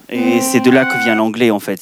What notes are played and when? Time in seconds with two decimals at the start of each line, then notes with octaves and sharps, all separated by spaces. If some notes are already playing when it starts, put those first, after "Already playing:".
0.19 C4
0.72 F#5